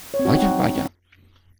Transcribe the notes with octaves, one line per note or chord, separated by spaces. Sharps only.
C#5
C4
F#4
D#4
F#4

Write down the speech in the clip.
Vaya, vaya.